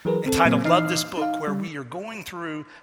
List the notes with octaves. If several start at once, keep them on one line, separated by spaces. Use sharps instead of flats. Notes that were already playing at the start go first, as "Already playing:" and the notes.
E3 F#3 G#4 A#4 B4
C4 A4
A#2 F#3 A#3 C4
E3 D#4 D#5 F6 C7
D#4 F5
G3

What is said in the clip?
entitled Love This Book, where we are going through